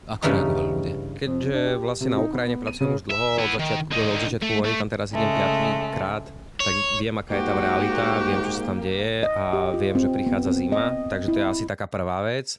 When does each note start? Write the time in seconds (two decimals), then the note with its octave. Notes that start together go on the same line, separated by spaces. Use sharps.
0.22 G2 C#3 E3 G3 D#4
1.27 F2
1.54 D4
1.66 G4
2.00 C3
2.17 D#4
2.33 B3
2.67 D#7
2.80 C#3
3.10 E5
3.38 B3 E4
3.59 D#3
3.91 D3 D#4
4.42 A3
4.64 A3
5.14 C#3 G#3 A3
6.60 C#5
7.31 G#2 A#3 F#4 G4
9.23 D#5
9.53 G4
9.74 F4
9.95 C4
10.27 B3
10.47 C4
10.72 D#5
11.28 E4